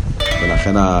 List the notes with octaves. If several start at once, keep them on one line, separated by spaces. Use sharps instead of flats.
D5
D#4
E4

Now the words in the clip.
ולכן